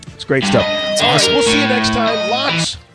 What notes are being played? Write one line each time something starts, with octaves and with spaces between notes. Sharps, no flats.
G2
D#5
D3
A#4
A2
D#5
E3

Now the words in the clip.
it's great stuff. It's All right, awesome. we'll see you next time. Lots